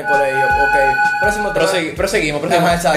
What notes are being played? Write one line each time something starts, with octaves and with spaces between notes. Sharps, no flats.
G#5 F#6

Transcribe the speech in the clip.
el colegio. Ok, próximo tema. Prosegui- proseguimos, proseguimos.